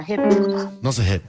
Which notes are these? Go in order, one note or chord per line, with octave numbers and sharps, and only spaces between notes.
C#4
G#3
G3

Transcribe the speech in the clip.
hep. Nasıl hep?